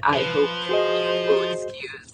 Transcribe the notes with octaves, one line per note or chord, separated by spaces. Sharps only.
F3 B4
F#4 G#4 C5 D#5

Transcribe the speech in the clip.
I hope you will excuse